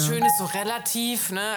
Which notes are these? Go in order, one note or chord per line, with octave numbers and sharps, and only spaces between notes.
G#5 A#6